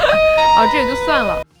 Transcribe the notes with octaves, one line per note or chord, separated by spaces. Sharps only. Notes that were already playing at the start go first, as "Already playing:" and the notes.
D#5
A#5
B4
D#5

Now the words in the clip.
啊，这也就算了。